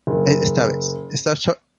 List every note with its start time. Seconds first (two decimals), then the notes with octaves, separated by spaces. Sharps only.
0.07 F#1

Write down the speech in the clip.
e- esta vez. Está